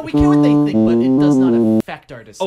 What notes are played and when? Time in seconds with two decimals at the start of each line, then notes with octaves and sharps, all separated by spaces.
0.14 D3
0.73 A2
0.88 A#2
1.03 C3
1.18 D3
1.34 C3
1.49 A#2
1.64 A2